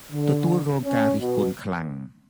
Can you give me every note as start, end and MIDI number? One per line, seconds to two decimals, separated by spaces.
0.12 0.62 50
0.85 1.13 61
1.20 1.47 47